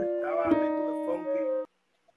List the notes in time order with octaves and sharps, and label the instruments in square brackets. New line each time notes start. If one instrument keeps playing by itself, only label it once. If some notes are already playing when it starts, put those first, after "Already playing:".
Already playing: [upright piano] F4 [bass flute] D5
[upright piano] E4
D#4
[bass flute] C#5
C5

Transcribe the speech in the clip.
estaba Three to the Funky.